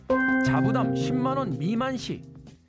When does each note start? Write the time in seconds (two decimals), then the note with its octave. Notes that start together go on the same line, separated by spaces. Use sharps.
0.10 C4 C5
0.29 C4
0.46 C3
0.64 C3
0.83 A#3
1.01 D#3